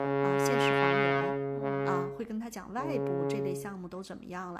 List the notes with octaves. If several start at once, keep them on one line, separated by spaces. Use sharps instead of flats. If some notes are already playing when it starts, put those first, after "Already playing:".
Already playing: C#3
C#3
C#3
C#3